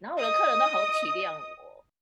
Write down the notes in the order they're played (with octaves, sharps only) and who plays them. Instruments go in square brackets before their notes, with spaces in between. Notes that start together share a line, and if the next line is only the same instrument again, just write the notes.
[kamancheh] D#5 D#6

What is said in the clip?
然后我的客人都好体谅我，